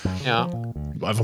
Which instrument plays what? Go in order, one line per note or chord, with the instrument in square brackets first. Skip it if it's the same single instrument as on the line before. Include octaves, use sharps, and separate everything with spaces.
[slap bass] F#2
C#3
F3
A#2
D2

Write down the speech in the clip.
Ja. Einfach